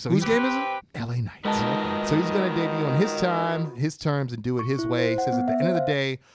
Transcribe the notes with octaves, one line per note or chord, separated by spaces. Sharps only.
C4 G4 B4
D#3 G#3 D#4 F4 F#4 B4 A5
C#6
E4
C5
F#5
B3
E5
C5
F5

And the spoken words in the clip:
So Whose game is it? LA Knight. Oh, okay. So he's going to debut on his time, his terms, and do it his way. He says at the end of the day,